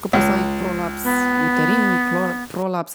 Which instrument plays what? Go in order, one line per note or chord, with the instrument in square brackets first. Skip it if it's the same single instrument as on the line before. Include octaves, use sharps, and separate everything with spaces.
[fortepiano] C#2
[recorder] B3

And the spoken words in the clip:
că poți să ai prolaps uterin, prolaps